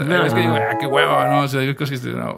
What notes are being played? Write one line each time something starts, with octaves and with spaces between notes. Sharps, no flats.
A4 C#5
E4 E5 G#5
A4 C#5
E4
C#5
G#4 B4 D#5
E5
C#4 D#5 F#5